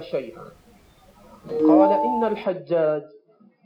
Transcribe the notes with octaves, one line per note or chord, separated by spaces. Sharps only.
A#4
D#4
D5
A5